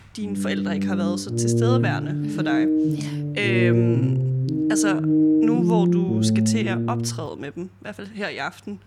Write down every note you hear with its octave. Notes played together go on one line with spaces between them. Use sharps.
G2
A#2
D3
D#3
D3
A#2
C3
D#3
D#3
F3
A2
A#2